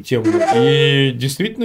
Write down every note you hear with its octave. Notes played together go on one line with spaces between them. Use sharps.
E4
F4
E5
G5
A#4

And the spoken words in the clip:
тему. И действительно